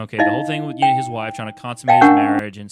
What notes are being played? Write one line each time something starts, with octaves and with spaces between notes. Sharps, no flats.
D#4 E4 D#5 F5
G5
D#5 F5 G5 A5
C#4 D4 A#4 F#5 C#6